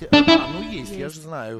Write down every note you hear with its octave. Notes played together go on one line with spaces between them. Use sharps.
D4
E4